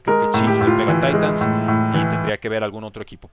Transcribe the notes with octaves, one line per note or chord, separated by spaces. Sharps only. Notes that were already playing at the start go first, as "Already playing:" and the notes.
G#3 A#4
A2
G4
A2
F4
E3
G#3
A2
A2
E3